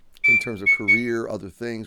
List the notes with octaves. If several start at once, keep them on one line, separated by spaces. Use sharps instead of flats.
D7
C#7
C#7